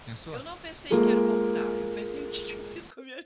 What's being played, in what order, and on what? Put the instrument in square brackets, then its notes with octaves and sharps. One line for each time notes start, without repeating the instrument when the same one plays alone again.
[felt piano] G#3 A#3 F4 G#4 A4